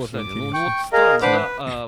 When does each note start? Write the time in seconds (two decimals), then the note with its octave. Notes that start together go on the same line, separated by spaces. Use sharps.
0.18 D6
0.54 G5 C#6
0.93 G#4 A#4 D#5 F5 A#5
1.22 D4 B4 C5 F#5 B5 D6
1.36 B4